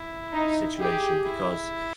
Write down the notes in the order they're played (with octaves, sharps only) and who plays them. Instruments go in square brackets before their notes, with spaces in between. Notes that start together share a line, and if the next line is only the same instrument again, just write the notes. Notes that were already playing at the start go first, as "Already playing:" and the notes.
Already playing: [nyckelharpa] E4
[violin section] D#4
[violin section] G4 [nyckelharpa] G#4
[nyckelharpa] E4